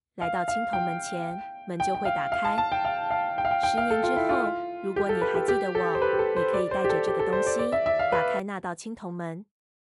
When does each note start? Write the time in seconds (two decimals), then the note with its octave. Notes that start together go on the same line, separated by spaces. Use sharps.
0.21 F5
0.48 F5
0.73 G5
1.80 G5
1.95 G5
2.05 F5
2.32 F5
2.45 A5
2.58 A5
2.72 G5
2.85 F5
3.10 F5
3.38 G5
3.45 F5
3.51 G5
3.63 G5
3.78 F5
3.91 A4
4.03 F4
4.16 E4
4.29 F4
4.96 G4
5.09 A4
5.22 B4
5.35 G4
5.48 G4
5.75 A4
5.95 C5
6.02 B4
6.13 G4
6.19 A4
6.37 C5
6.53 D5
6.71 C5
6.84 G4
6.90 A4
7.07 G4
7.19 A4
7.33 C5
7.47 D5
7.59 D5
7.72 E5
7.86 E5
7.99 F5
8.12 B4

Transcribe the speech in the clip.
来到青铜门前，门就会打开。十年之后，如果你还记得我，你可以带着这个东西打开那道青铜门。